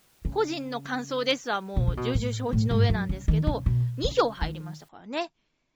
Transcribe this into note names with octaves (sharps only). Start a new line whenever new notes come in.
C#3
B2
C#3
B2
A2
A2
G#2
F#2
C#3
D#3
C#3
B2
C#3
D#3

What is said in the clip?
個人の感想ですはもう重々承知の上なんですけど、2票入りましたからね。